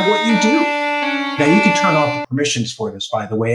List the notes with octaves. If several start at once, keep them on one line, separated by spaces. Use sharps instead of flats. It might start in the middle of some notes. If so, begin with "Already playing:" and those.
Already playing: D#4
D4
C#4
D4